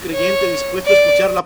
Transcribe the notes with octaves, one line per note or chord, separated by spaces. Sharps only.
C#5
D5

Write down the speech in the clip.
creyentes dispuestos a escuchar la